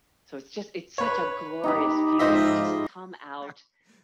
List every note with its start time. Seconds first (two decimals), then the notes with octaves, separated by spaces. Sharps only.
0.98 B4 C#5
1.64 D#4 G4 B5
2.19 G#2 F3 F4 C5 D#5 E5